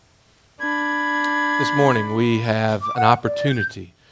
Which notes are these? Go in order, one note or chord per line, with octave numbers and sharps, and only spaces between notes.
D4 B5 G#6
D6
F#5
D5
G6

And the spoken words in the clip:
This morning, we have an opportunity